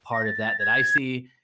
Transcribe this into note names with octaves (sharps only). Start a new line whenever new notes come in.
A#6
A6
G#6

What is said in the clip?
part of that that I see